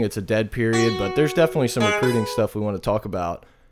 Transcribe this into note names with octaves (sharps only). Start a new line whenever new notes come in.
F#4
G#3
B4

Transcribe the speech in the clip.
It's a dead period, but there's definitely some recruiting stuff we want to talk about.